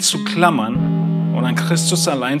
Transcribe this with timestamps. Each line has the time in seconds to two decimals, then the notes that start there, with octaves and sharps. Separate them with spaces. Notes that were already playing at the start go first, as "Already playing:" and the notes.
0.13 G#3
0.75 E3 C#4